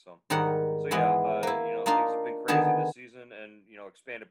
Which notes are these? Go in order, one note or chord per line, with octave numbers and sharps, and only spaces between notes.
G#2 D#3 G3 A#4 F#5
E3 G#3 B3
A#3 E4
A#3 D4 D#4 F4 A#4
D3 D#3 B3 G#4 A5